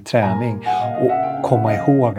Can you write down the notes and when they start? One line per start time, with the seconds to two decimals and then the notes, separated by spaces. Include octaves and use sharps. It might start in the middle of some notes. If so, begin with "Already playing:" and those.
0.22 A#2 G#5 A#5
0.51 G3
0.65 F#5 G#5
0.79 A#2 D#5 F5
0.94 D#5 F5
1.09 C#3 E5 F#5
1.23 F5 G5
1.37 C#3 F5 G5
1.52 E5 F#5
1.66 F3 D#5 F5
1.95 C#3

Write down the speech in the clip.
träning. Och komma ihåg